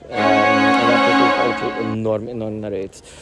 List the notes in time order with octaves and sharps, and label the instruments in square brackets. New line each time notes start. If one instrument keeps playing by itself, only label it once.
[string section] A3 C#4 D#4 C5 C#5 F#5